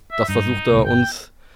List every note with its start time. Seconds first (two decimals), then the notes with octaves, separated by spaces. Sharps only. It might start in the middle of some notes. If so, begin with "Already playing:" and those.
0.12 E5
0.28 G2 D#4
0.71 C#2 B2
0.85 G1 G5